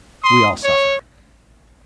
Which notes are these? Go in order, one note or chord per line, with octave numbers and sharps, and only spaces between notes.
C6 D#6
C#5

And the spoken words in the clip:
we all suffer.